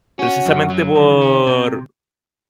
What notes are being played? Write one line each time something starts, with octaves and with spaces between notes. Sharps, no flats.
C#4 F#4
F#2
F#3
D#3
C#4
C3